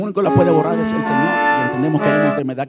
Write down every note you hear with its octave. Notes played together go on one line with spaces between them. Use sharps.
C#4 G#4
A3
D4 F4 A5
A4
F#4
G#3 D5 E5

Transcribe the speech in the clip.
único la puede borrar es el Señor. Y entendemos que hay una enfermedad